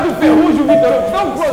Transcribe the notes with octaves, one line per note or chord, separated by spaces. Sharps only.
D#4
E5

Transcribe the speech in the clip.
do Ferrugem, o Vitor Hugo. Um close